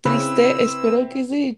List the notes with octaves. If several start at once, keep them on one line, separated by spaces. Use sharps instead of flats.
C#3 C4 E4 B4 E6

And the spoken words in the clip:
triste. Espero que ese